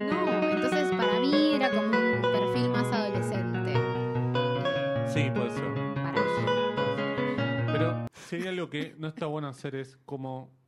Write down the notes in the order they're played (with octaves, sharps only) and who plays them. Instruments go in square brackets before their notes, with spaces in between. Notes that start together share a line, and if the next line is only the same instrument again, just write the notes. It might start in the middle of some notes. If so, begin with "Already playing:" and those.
Already playing: [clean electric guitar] G#3
F#3 D#4
D#4
F#3
D#4
F#3
D#4
F#3 F#4
F#3
B4
F#3
G#3 C#5
G#3
C#5
G#3
F#3 B4
A#2
B4
F#3
B2
G#3
G#3
A#2
A#2
F#3
B2 A#4
B2
B2
C#3 B4
C#3
C#5
C#3
A#2
A#2
G#3
C#3
C#3
C#3
G#3 B4
A#2
B4
G#3
C#3 B4
G#3 C#4
C#3 B3
A#2 C#4
A#2
D#4
A#2